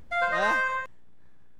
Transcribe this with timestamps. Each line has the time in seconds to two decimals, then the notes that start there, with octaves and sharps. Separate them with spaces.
0.11 F5
0.22 C5
0.32 D#5
0.42 C5